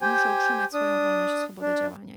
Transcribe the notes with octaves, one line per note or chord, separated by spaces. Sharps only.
G4 C5 G5 G#5
D4 D#6
D4